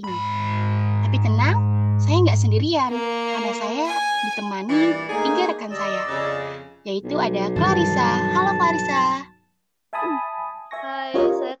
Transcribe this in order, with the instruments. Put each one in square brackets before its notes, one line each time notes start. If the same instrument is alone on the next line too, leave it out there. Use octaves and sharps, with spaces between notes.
[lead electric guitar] G#2 B5
[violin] A#3
G#5
[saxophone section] G2 A#2 E3 [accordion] D5
[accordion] A3 A#3 D#4 [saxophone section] G#4
[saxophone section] D#2 [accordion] D5 D#5 E6
[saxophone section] F2 C#3
[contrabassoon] B1
[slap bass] G2 D#3 E3 [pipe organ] A5
[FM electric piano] E5 G#5 A5 B5 D#6
E5 G#5 C#6 A#6
C#4 F4 G4 A#4 C#5 D#5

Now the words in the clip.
ini. Tapi tenang, saya nggak sendirian, karena saya ditemani tiga rekan saya, yaitu ada Clarissa. Halo Clarissa. Hai, saya